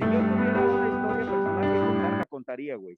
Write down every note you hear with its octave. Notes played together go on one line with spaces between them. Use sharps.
G2 A3 A4
G2
B3
G3 B3 G4
B3
B3
B3
G3
G2
G3 D4
A2
A2